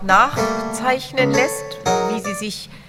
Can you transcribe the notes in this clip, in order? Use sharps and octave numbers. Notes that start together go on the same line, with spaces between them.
D4 G#5
G3 A3 A#3 A4
C#2
A4 C#5 A5 B5
F#3 D#4 G#4 A#4 F#5
D5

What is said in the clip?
nachzeichnen lässt, wie sie sich